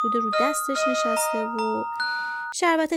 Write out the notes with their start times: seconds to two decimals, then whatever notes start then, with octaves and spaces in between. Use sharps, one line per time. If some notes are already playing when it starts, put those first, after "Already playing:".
Already playing: D#6
0.33 D#5 F6
0.75 D#5 F6
1.17 A#5
1.59 A#5
2.00 F#6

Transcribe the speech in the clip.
بوده رو دستش نشسته و شربت